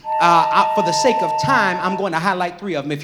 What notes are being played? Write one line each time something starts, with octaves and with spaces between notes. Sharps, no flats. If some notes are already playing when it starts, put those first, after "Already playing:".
D#5 A5 A#5